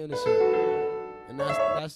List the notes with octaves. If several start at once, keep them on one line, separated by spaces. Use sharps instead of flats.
B4
A4
F#4
A4
C#5
E5
C#5